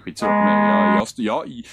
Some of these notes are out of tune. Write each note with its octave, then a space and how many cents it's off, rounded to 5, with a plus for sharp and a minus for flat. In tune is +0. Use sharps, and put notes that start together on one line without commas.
G#3 +0 B3 -40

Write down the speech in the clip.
skitsura på mig. Jag, jag, jag,